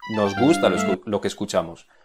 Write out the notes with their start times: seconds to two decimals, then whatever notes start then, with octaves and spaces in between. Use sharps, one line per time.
0.02 B5
0.14 A5
0.26 G5
0.37 G2 F5
0.76 A3 E5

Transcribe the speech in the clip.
Nos gusta lo, que escuchamos.